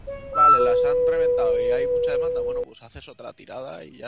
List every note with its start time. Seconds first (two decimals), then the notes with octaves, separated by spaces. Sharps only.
0.07 C#5
0.34 E6
0.56 B4